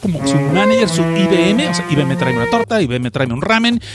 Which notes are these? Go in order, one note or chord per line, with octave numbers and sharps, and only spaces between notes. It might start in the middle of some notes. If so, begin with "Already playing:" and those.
C#3
C5
E3
F3
A#4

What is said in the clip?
como su manager, su IBM, o sea, IBM trae una torta, IBM trae un ramen